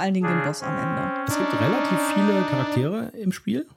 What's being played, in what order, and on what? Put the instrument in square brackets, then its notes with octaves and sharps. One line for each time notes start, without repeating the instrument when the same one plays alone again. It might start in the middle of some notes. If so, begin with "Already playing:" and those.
[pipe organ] C#3 D4 G#4
[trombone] C4 [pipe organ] C#4
[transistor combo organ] D4 [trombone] D#4